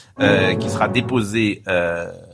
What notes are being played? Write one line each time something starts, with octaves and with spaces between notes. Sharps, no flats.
G#2 B2 E3 A3 B3 C#4
G2 A#2 C#3 F#3